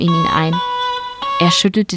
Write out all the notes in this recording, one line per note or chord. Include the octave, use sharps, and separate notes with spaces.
C#5
B4
C#5